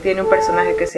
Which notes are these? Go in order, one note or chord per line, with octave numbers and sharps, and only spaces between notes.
A4